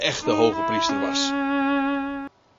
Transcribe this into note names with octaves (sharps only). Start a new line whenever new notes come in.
D#4
E4
C#4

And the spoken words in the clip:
echte hoge priester was.